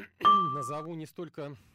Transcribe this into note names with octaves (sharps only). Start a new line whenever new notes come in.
D6